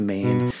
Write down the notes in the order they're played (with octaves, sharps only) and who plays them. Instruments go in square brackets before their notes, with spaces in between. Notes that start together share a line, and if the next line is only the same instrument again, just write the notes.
[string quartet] B2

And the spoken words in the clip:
main